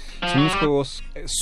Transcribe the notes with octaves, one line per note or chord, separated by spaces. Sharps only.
F3
F#3
G3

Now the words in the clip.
Son unos juegos eh,